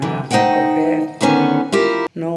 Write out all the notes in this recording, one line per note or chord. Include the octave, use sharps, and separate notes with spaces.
F#2 D3 E3
A3 D#4 C5 D#5 F#5 G5
D2 D3 D#3 B3 C#4 G#5
E4 F4 G4 A#4